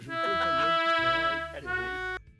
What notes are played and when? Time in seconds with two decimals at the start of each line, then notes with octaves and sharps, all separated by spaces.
0.10 E4
1.66 F#4